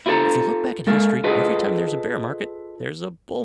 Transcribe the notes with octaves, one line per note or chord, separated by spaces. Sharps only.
E4 F4 G4 A4 A5 A#5
G#3 A4 A#4
F4 G#4 A4 B4 D#5